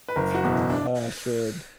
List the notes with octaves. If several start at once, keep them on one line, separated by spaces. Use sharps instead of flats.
B4
F#1 A#4
F#4
E2 B2
E4
D4